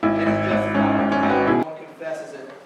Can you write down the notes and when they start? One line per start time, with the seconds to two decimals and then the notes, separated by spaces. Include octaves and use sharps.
0.03 G#1 E4
0.26 G#1
0.51 G#1
0.75 G#2 C#4
0.99 G#1
1.12 C#4
1.23 G#1
1.29 F#4 B4
1.47 B2 E4 G#4